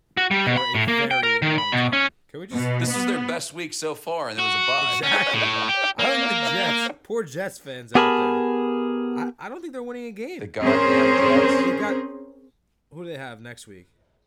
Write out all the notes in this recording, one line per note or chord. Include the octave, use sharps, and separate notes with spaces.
F#4
G3
B2
B5
A2
A#3
G5
A#4
D#3
B5
B2
C#4
B2
B3
F#4
C#4
A2
G4
A#3
B3 G4 G#4 A#4 A5 B5
C4 C#4 G#4 A#4 C5